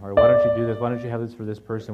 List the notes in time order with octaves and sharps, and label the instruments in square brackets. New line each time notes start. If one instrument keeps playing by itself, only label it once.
[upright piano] D5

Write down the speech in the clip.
Or why don't you do this? Why don't you have this for this person?